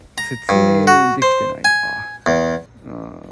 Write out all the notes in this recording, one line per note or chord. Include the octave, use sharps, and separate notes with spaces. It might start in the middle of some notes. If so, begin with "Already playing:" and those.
A#5
G2
F#4
C5
G#5
E2